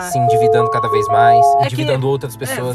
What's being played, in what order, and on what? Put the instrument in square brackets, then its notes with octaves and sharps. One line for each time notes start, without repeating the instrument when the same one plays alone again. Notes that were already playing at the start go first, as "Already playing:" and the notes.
[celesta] F5
A4
A4
C#6
C#6
G#4
F5
F5
G#5